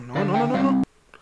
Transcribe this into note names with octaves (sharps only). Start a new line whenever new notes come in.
D3 D5 F5
E5 G5
G3 C4 D5 F5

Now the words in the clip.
No, no, no, no, no.